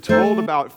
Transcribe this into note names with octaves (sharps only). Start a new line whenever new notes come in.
A3 C4 D#4 A4 C5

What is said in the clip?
told about